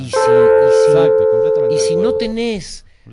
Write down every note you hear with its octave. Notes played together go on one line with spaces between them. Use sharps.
A4 C5